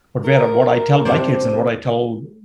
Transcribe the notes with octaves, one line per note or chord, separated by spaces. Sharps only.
A#4
C3 D4 C5 D5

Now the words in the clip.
But where what i tell my kids and what i tell